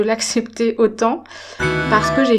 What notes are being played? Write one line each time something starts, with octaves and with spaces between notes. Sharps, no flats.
D2 B2 D#3 E3 F#4 F#6 C#7
C4
E5 D6 A6